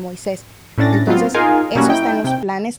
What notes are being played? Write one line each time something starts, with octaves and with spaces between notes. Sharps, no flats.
A2 C#4 D4 A6 A#6
F#3 B3 C4 F4
D#4 F4 G#4 A#4 F5 G#5
B2 F#3 G3 A#3 C#4 F#4
D#4 E4 G5
C3 G5